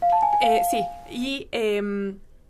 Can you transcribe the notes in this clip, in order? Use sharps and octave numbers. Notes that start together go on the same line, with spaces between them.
F5
A5
G#5
G#5
F5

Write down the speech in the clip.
Eh, sí, y em,